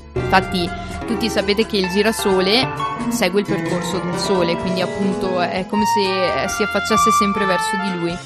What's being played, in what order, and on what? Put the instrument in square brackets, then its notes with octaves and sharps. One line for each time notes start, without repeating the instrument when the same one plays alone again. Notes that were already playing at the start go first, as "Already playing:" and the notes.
[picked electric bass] D1 E2 F#3 [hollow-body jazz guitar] G#2 D4 G4 [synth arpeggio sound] B2 [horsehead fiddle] F5
[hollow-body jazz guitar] C#3 [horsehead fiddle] E4 G4
[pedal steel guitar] A5
G4 F5
D3 A5
C#6
A#3 B3
[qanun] E3
F3
A#4
D5
G3
E5
A#3
E5
E5
G#3
B3
G#5
[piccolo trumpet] A#5
G4
F5
D6
A4
F5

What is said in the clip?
Infatti, tutti sapete che il girasole segue il percorso del sole, quindi appunto è come se eh, si affacciasse sempre verso di lui,